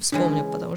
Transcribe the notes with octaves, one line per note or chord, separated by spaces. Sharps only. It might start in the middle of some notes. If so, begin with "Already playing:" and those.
C#3 E3 G#3 D4